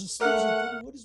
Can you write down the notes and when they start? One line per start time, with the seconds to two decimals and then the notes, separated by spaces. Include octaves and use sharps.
0.21 A3 A#4 F#5 F6